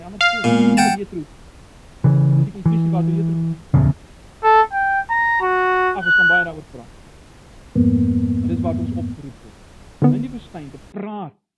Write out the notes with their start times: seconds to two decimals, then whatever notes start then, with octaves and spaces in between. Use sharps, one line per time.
0.21 F5
0.44 A#2 G#3 B3
0.77 F#5 G5 A5
2.04 C#3 E3
2.66 E3
3.74 D1 A#1 E2 C#3
4.43 A4
4.73 G5
5.10 A#5
5.41 F#4
6.01 F#6
7.75 F2 G#2 A#3 B3
10.02 D3 D#3 B3